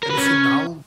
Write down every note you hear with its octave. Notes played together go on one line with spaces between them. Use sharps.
A#4
B4
C#4